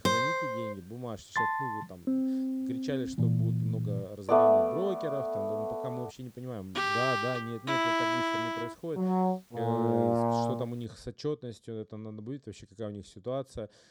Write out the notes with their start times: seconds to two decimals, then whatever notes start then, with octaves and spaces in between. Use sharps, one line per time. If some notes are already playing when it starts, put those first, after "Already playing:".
0.05 C5
1.36 A5 C6 A6
2.07 C4
3.18 A#2 E3
4.29 A3 B3 D5
6.75 G4
7.67 E4
8.97 F#3
9.53 A#2